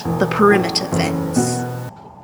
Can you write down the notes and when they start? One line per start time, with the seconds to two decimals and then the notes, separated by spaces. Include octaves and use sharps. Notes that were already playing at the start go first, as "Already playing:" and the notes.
0.05 E1 E2 E3
0.48 A1 A2 F#3
0.92 F#1 E2 E3 A3 C#4
1.36 B2 B3 F#4